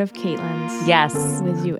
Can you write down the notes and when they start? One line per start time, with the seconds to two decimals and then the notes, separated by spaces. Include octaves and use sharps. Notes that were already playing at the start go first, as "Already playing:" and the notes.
0.13 A#3 F4
1.13 D3 B3 C#4 A4